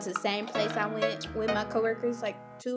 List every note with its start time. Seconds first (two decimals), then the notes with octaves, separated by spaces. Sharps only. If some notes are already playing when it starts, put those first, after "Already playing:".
Already playing: E3 G#3 D#4
0.54 D#3 A#3 E4 C#5 E5
1.02 C#5 E5
1.48 B2 G#3 D#5 F#5